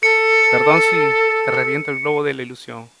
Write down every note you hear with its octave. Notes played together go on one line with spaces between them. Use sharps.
A4 C#7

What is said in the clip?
Perdón si te reviento el globo de la ilusión.